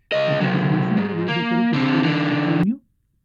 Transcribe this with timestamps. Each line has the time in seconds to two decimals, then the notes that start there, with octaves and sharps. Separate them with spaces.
0.12 C#2 D#5
0.40 C3 F#3
0.97 G#2
1.28 A#3
1.74 D3 C4
2.04 D3 E3